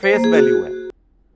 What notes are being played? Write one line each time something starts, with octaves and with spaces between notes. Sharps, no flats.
C5
A#3
G#4
F#4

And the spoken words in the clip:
فیس ویلیو ہے۔